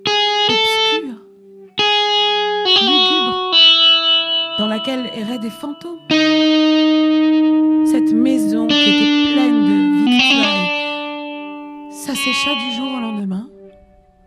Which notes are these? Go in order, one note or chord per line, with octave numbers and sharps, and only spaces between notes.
G#4
A4
G#4
F#4
G4
F#4
E4
D#4
D4
B3
C4
C#4
D4
C#4